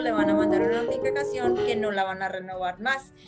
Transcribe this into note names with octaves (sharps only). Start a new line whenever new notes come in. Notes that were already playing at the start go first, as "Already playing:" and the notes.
Already playing: D#4
D#4
D#4
F4
F#4
A#4
C5
G#4
F#4
G#4
G#4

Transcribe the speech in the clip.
le van a mandar una notificación que no la van a renovar más.